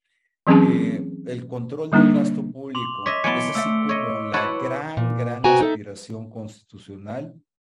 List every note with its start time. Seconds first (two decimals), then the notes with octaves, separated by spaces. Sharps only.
0.47 E3 F#3 C4 C#4 G#4 A5
1.92 D3 G3 A#3 D4 D#4
2.75 C6 D6 F7
3.06 C#5 D#5 E5 D6 B6
3.24 E3 F#3 B3 G#5 A5 C#7 D7 G7
3.55 A3 D5 E5 E6
3.89 C#5 D#5
4.34 E4 F#4 B4 C#5 A5
4.97 A#2
5.44 C3 B3 F#4 G5 G#5 A#5
5.60 D#4 A4 E5